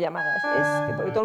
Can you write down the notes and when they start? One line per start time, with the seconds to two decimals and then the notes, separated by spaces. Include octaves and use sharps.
0.16 G#5
0.43 D4
0.58 D3
0.88 A#2
1.03 D3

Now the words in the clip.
llamadas. Es que porque todo